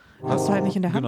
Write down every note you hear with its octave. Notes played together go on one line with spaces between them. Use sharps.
G#2 C3 D#3